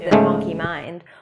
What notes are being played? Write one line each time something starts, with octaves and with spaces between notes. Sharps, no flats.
G#2 C#3 G#3 A3